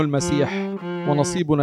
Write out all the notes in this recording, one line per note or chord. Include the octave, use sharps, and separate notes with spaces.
F3
G3
F3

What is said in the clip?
المسيح ونصيبنا